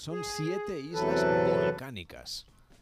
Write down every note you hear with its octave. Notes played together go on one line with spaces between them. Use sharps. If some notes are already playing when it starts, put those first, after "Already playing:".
G#4
E2 C3 E3 F#3 A4 B4